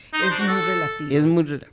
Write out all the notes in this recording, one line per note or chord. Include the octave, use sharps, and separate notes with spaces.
D#4
C5
D4
F#4
A4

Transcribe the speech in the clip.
es muy relativo. Es muy...